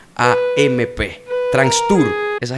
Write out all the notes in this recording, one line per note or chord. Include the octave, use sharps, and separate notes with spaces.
B4
B4
A#4
G#4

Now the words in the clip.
a MP. Transtour. Esa